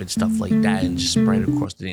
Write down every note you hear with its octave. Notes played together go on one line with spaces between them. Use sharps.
F2 A3
D3 A3
E2 C4
C3 A3
C3 D4